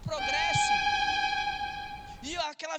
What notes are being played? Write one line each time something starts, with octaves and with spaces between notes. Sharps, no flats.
G5 G#5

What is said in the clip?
progresso. E aquela